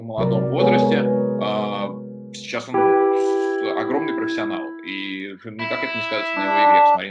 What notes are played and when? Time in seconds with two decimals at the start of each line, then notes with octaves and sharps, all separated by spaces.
0.18 C3 F#3 A#4 D5
0.60 G#3 B3 F#4 G#4 B4 C#5
0.82 A#4
2.74 E4 G4 B4
5.59 E4
6.36 D4